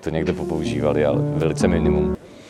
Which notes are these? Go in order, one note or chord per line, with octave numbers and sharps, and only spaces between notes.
F#3
F4
A#2
D4
D3
D4
D2
F#3